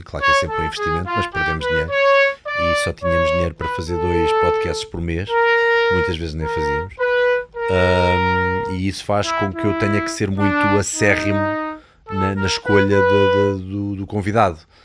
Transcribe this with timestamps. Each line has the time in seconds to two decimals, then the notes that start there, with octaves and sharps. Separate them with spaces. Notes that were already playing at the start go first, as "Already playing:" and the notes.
0.22 C#5
0.49 A4
0.78 G#4
1.07 F4
1.34 G4
1.62 B4
1.91 C#5
2.48 D5
3.04 C#5
3.61 B4
3.89 A4
5.31 A#4
6.43 A#4
7.00 B4
7.56 A#4
9.26 E4
9.55 E4
10.38 D4
10.96 D#4
12.09 A4
12.37 A#4
12.65 B4
12.93 B4